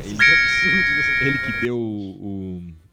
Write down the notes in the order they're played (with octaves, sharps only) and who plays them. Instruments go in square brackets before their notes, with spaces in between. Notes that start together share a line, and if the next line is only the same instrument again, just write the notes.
[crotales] F6 G#6 A#6 C#7 D7